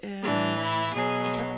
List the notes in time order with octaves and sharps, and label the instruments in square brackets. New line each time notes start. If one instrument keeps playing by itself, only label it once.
[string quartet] A2 E3 D4
E4
B2 F#3 G#4